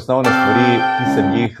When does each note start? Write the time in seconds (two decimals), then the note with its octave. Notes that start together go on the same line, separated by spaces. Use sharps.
0.24 C3 A4 D5 F5 G5
1.04 C#2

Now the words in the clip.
osnovne stvari, ki sem jih